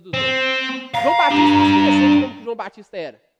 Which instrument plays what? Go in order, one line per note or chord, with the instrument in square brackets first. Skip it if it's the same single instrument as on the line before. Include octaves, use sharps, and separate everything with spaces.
[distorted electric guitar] C4
[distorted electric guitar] F5 [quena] A#5
[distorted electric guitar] D4 G4